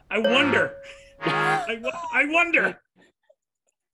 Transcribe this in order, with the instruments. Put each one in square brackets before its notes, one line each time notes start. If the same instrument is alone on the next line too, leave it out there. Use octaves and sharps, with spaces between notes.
[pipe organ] G#2 F3 A#3 [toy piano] C#5
[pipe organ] D#3 G#3 C#4 F4 G#4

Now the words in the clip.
I wonder. I, I wonder.